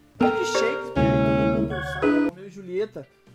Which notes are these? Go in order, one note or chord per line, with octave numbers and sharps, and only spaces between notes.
B3 A4 A#4 G5
G4 C5 D5
D2 C3 G#3 A#3 C#4 E4
C#5 F#5 G#6
D4 E4 G#4 B4 D#5